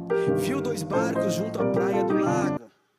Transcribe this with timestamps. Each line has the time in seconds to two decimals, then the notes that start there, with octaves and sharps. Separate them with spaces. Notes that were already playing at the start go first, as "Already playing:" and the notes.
Already playing: A1 F3
0.10 G4 A#4
0.26 G1 G2 D#3 G3
0.93 A1 A2 F3 A4 C5
1.15 C5 D#5
1.59 C2 A#2 G3 A#4 D5
1.76 G4 A#4
1.92 F4 A4
2.10 D#4 G4
2.26 G1 F2 D3 D4 F4
2.42 D4